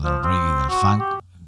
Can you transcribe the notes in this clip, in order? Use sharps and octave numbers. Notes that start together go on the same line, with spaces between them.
F3
C4
F#4
G4